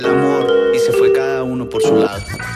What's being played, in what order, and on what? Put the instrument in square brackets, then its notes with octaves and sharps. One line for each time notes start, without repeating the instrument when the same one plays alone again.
[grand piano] G#3 C#4 F#4 [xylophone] A#4
[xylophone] B4
A#4
G4
A4
[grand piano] E3 G3 A#3 C#4 F4 [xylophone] G#4